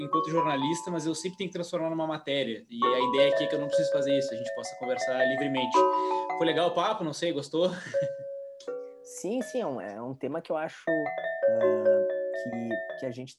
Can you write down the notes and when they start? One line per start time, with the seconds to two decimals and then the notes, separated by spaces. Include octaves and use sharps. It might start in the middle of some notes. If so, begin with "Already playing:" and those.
Already playing: F#4 A4 C#5
0.13 C#6
0.37 B5
0.62 A5
2.82 C#4 E4 G#4 B4 C#6
3.00 B5
3.18 C#5
3.32 E5
3.37 D#5
3.55 D#5
3.73 C#5
3.92 C#5
4.10 C#5
4.29 D#5
4.46 E5
4.65 F#5
4.83 F#5
4.96 F#5
5.01 E5
5.20 E5
5.38 F#5
5.57 A5
5.74 D#4 F#4 A4 C#5 B5
5.93 B5
6.11 A5
6.30 F#5
6.48 D#5
7.94 C#5
8.67 C#4 G#4 B4
9.41 D#5
10.87 E5
11.06 F#5
11.18 D#5
11.24 E5
11.43 C#5
11.61 D#4 F#4 C#5 D#5
11.85 C#5
12.10 D#5
12.34 E5
12.53 F#5
12.71 E5
12.90 D#5